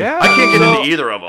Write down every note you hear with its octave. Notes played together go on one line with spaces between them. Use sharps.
G3 D6
E4
E3